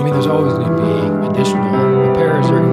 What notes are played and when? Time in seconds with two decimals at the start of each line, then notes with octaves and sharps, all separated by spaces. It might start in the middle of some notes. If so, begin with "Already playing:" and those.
Already playing: B3
0.11 G2
0.29 B3
0.47 E3
0.64 E3
0.82 G#3
1.01 G2
1.19 G2
1.37 G3
1.55 G3
1.73 C3
1.91 B3
2.08 C3
2.26 G3
2.44 E3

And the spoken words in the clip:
mean, there's always going to be additional repairs that are going